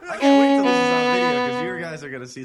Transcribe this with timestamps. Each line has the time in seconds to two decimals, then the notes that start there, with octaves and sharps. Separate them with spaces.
0.20 C#4
0.65 B3